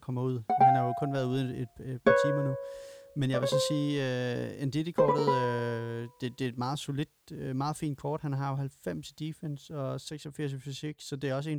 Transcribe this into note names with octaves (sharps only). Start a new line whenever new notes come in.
F#5
F5 G5
B4 C#5
D5
C#5
C5
C5
B4
A#4
B4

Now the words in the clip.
kommer ud. Han har jo kun været ude et, et, et par timer nu. Men jeg vil så sige, øh, uh, Ndidi-kortet, uh, øh, det, det er et meget solidt, uh, meget fint kort. Han har jo 90 i defense og 86 i fysik, så det er også en,